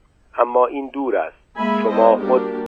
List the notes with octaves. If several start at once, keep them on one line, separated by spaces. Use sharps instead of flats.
G#3 A#3 E5 G#5 B5
G#3 B3 E4 C5 D#5
G3 A#3 D4 F#4 G4 A#4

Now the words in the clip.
اما این دور است. شما خود